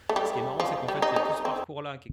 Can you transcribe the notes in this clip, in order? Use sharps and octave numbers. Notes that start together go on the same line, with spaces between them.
A3
G3
F3
G3
D#4
D#4
C4